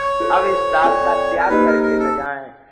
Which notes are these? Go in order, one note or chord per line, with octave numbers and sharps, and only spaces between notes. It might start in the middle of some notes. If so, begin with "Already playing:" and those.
Already playing: C#5
F4 A4 C5
C4 F4 A4 D5 G5
A#4
A#3 D#4 G4 B4 C5 D#5
A#4
A#4
A4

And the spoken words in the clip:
अब इस दास का त्याग करके न जाएँ।